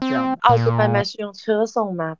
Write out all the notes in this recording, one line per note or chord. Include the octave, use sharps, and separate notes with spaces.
C4
A#2